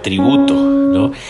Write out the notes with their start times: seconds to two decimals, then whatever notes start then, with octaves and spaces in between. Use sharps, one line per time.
0.19 C#4
0.39 C#4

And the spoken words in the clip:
tributo, ¿no?